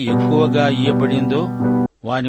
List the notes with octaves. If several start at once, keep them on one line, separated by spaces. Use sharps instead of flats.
B2 G3 B3
B2 G3 B3
B2 G3 B3